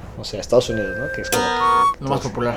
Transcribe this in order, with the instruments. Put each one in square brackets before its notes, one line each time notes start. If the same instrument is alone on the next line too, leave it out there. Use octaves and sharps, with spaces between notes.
[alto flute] C5
[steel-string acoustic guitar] B3 A#4
[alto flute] C#6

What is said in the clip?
no sé, a Estados Unidos, ¿no? Que es como que... Lo más popular.